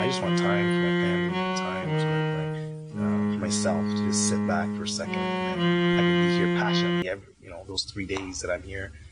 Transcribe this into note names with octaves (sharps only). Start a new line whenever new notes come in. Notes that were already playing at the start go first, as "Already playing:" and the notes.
Already playing: F#3
F3
F#3
D#3
G#2
G#2
F#3
F3
F3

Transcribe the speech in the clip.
I just want time for my family, time for my, my uh, for myself to just sit back for a second, and then I can be here passionately every you know those three days that I'm here,